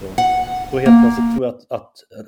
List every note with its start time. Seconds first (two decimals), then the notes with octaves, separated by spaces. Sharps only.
0.18 F#5
0.86 A#3